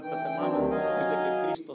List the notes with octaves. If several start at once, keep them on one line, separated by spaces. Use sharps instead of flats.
E3 G5
F#3 C4 D4
D2 C3 D#3
F#3 D#5 F5 G#5